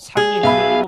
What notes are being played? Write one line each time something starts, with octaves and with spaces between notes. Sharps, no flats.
G#4
B1 E5 F5 B5